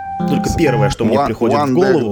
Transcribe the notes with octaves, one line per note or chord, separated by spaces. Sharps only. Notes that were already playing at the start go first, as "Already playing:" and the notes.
Already playing: G5
F3 G#3
C#3 G#5